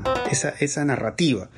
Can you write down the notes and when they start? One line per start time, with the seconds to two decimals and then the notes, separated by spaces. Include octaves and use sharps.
0.05 C4
0.15 B3
0.25 G3